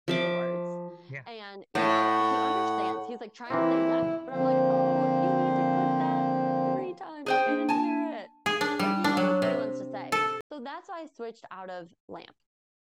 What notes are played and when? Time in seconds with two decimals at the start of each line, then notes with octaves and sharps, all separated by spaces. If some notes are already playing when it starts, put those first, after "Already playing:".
0.08 F3 E5 D6
1.75 A2 F#5
3.50 E3 A#3 C4 E4
4.31 D3 F3 A#3 C4 C5
7.26 G#4 C5 G5
7.46 A#3 D4
7.69 G#5 A5
8.46 G#4
8.61 D4
8.79 G3
9.04 D4
9.17 F#3
9.42 C3
10.12 A4